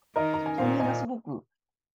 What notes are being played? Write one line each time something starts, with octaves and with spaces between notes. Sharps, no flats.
D#3 A#4 D#5
A#5
G#5
A#2 C5 F5
D#5 G#5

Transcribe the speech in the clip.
その辺がすごく、